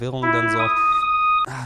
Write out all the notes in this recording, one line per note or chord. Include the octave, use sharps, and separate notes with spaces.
E4
D#6
D#6